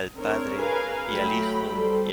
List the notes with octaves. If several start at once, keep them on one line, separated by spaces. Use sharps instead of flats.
C4 D4 A#4 C#5
G#4 A#4 B4 F5 G#5
F#3 A3 G5 B5
G3 A4 C5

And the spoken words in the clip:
al Padre y al Hijo y